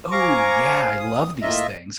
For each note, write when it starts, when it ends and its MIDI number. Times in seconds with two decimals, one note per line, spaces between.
0.11 1.18 72
0.11 1.18 77
0.11 1.18 80
0.11 0.81 82
0.11 0.81 85
0.11 0.81 86
0.99 1.32 87
1.42 1.63 45
1.42 1.63 58
1.42 1.67 65
1.42 1.67 75
1.42 1.67 76